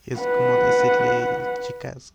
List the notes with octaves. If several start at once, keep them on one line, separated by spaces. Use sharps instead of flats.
B4 F#5